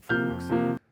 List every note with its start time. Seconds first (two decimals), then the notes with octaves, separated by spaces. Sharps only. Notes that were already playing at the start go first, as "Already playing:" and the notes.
0.09 C3 F3 A#3 F6 G6
0.29 F2
0.50 C3 F3 A#3